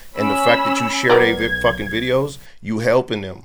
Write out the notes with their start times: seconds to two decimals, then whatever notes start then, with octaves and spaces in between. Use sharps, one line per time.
0.17 C#4 B5 E6
1.10 B1 B3 A#4 D5 G#6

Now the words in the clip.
And the fact that you share their vi- fucking videos, you helping them.